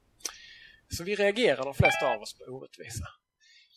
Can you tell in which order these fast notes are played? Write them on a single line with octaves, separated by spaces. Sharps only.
G5 G#5 E5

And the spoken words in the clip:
Så vi reagerar de flesta av oss på orättvisa.